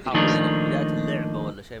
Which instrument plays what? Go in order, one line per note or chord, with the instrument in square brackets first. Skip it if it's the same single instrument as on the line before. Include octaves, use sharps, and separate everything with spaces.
[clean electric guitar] D#3 F3 A3 A#3 D4 D#4